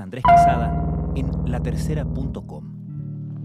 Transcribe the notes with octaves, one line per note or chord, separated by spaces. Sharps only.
A#1 D#2 F5 B5